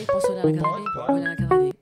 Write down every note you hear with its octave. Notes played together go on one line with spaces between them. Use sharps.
C#5
B4
D#3
C6
E6
C#4
G#6
C2
F#4